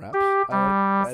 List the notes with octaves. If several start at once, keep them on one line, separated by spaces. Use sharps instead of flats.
G4
G3